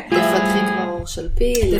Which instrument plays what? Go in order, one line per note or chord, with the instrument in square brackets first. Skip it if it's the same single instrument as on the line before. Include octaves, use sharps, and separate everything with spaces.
[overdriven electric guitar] A2 [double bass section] F3 G3 [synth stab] F4 E5 [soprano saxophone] G#4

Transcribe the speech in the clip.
תפתחי כבר אור של פיל.